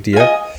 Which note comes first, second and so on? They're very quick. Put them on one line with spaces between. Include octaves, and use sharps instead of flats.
F4 G#5 D#5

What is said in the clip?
dir,